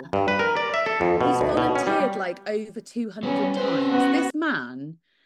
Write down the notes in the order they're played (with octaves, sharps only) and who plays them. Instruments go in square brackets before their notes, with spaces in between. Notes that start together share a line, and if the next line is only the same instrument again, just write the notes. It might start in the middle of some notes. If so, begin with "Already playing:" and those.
[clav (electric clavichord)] G2
B4
A#4
D5
E5
A4
F2
B2
D2
B2
C#4
G3
[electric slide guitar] F#3 G3 [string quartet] B3 C#4
[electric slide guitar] C#4 C5 [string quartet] B4
[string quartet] B3 F#4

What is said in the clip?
Oh. He's volunteered like over 200 times. This man